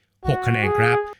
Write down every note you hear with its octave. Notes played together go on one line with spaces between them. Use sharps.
F#4
G#4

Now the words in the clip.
6 คะแนนครับ